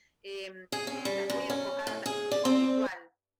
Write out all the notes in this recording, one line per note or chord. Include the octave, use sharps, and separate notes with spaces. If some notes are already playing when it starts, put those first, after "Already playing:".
G#4
C#4
G3
F#2
C#4
A2
G#4
D5
C4